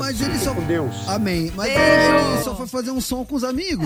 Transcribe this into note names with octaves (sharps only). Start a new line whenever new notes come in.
G2 A#2
F1 C3 D#4 D5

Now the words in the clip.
Mas ele Fique só. com Deus. Amém. Mas ele, ele só foi fazer um som com os amigos.